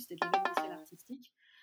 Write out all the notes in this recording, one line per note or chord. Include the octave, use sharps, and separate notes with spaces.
F4
G4
F4
D#3